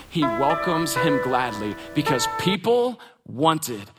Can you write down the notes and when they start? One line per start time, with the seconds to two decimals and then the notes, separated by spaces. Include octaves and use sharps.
0.22 E4
0.50 D5
0.96 B4
2.06 A4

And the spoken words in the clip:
He welcomes him gladly because people wanted